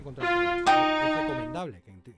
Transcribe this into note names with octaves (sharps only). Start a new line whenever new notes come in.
F4
D#4 G5 D#6